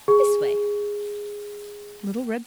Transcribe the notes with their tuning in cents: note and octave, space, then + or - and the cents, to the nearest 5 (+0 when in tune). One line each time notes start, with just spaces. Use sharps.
G#4 -10